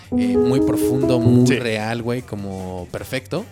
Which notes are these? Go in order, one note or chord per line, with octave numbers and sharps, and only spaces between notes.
B3
G#4
D#4
G#4
E4
B2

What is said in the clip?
eh, muy profundo, muy Sí. real, güey, como perfecto.